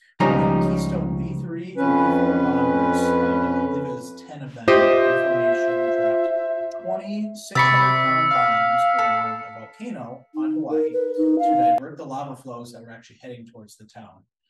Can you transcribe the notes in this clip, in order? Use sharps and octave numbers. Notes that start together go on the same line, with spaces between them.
C#2 F3 G3 C#4 D#4 A#5
F2 C#4 B4
F4 G4 C5 D#5 E5
C3 D5 B5 C#6 E6 B6 C#7
F5
A4
D#4
A#4
B4
D#4
F5